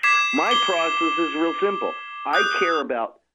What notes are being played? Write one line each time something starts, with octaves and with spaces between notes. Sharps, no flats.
D6 G#6 B6 C7 E7
D6 G7
D#6 F#6 G6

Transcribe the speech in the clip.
My process is real simple. I care about